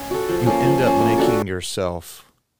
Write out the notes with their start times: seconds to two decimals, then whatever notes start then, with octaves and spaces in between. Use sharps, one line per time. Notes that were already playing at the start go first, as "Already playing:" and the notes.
Already playing: C#4
0.11 F#4 A4
0.29 F3
0.46 A#3 C#4
0.65 F3
0.82 A#3 C#4
1.00 A#3
1.18 D4 F#4 A4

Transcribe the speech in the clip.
you end up making yourself